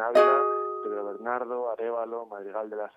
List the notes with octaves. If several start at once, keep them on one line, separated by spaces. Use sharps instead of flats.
F#4 G#4 D#5